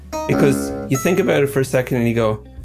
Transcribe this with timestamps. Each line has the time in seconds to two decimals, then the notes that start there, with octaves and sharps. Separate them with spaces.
0.13 D#4
0.32 C#2
0.95 E5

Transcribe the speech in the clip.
Because you think about it for a second and you go,